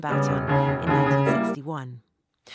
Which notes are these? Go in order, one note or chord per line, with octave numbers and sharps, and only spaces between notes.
C#3 G3 B3
E1
D#2 C#3
E1
D#2 C#3
C#3
G3 A#3 E4